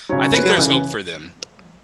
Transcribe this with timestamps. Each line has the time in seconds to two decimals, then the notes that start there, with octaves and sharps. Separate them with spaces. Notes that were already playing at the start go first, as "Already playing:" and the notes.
0.09 C#3 F#3 C#5
0.34 B4
0.58 C#3 E3